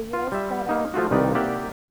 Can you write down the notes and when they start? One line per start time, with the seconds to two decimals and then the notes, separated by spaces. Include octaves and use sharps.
0.13 F4
0.32 G3 E5
0.69 A#3 D#4
0.94 F3 A3 F4 F#4
1.11 C2 D#3 D#4 B4 D5
1.35 A#3 G4 D5 E5 F#5 G5